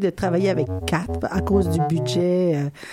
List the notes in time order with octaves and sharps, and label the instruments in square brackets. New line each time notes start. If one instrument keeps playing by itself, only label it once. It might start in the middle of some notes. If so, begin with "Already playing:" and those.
[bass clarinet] B2
B2
B2
F#2
E2
E2
E2
E2
F#2
D3
B2